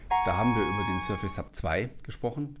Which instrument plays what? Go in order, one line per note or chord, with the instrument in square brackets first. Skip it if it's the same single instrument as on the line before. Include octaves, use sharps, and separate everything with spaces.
[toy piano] F#5 [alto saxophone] G#5 [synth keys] A#5 [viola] C#6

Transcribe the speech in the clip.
Da haben wir über den Surface Hub 2 gesprochen.